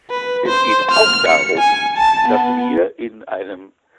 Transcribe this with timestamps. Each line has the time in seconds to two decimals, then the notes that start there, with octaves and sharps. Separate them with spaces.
0.10 B4
0.46 C5
0.92 F6
1.28 C#7
1.58 G#5
1.97 A5
2.28 B3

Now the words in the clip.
Es geht auch darum, dass wir in einem